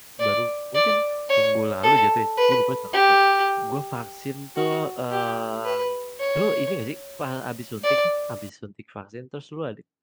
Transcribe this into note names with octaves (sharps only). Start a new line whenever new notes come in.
D5
D5
C#5
A4
B4
G4
F#4
G4
B4
C#5
D5